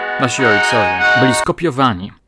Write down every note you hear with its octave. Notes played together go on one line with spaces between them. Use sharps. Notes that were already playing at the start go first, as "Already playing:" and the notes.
Already playing: G#3 B3 F#4
G#3 D#4 F#4 F#5
G#5
G#3 D#4 F#4 F#5